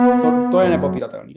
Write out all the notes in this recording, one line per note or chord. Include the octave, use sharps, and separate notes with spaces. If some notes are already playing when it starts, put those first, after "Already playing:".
Already playing: B3
F#2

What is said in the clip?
To, to je nepopíratelné.